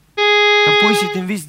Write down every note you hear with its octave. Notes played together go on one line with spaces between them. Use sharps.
G#4